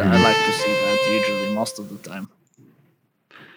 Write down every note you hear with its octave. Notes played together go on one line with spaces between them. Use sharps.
A4
C5